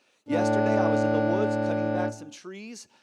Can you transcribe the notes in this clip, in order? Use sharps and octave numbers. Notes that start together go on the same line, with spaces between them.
A2 D4